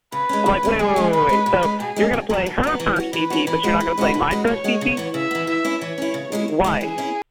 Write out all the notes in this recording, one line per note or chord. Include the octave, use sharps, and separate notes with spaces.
C#3 B4
G#3 C#4
C#3
G#3 C#4
C#3 G#4
G#3 C#4
C#3 B4
G#3 C#4
B2
G#3 C#4
B2 G#4
G#3 C#4
B2
F#3 B3
B2
F#3 B3
E3
C#4 F#4
E3 B4
C#4 F#4
E3 B4
G#3 C#4 F#4
E3
G#3 C#4 F#4
B2
G#3 C#4 F#4
B2 C#5
G#3 C#4 F#4
C#3
E3 B3
C#3 E5
E3 B3
E3 E5
C#4 E4
E3 C#5
C#4 E4
C#3
G#3 C#4 E4
C#3
G#3 C#4 E4
E3 G#4
C#4 E4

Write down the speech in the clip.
I'm like, wait, wait, wait, wait, wait. So you're going to play her first EP, but you're not going to play my first EP? Why?